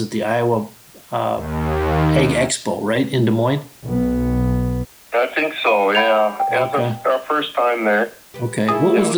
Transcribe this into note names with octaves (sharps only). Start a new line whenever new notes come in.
D#2
B1 B3
F5 B5 D#7
F#5 B5 G6 F7
G5
B3 G4
A3 A#3 E4 F4 G#4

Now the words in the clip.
it? The Iowa uh, Ag Expo, right in Des Moines. I think so. Yeah, yeah Okay. our first time there. Okay. What was was